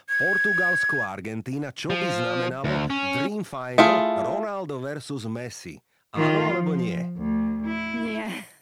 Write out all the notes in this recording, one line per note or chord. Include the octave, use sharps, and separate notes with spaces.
G#6
F3
D2
C#4
A3 E4 F4 G#4
D#3 F4
F3
D2
E4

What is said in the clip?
Portugalsko a Argentína, čo by znamenalo Dream Final Ronaldo versus Messi. Áno alebo nie? Nie.